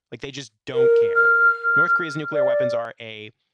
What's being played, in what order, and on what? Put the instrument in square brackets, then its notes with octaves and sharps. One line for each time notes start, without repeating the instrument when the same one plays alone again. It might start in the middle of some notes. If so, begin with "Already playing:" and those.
[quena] A#4
F6
D5